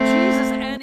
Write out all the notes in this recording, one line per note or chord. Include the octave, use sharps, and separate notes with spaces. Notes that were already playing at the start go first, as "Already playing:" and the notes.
Already playing: A3 C4